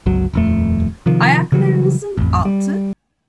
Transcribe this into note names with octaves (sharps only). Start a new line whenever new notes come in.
G1 C#2 F#3
D#1 F2 A3
C3 D#3 F3
C#3 E3 F#3 G3
A1 F2
G3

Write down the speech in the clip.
Ayaklarınızın altı